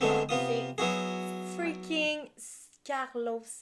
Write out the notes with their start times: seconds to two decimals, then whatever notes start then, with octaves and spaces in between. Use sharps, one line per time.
0.01 D3 G#3 A3 B3 C4
0.29 C3 B3 F4 D#6
0.78 F#3 B3 E4 F#4 G#4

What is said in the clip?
Genre, c'est freaking Carlos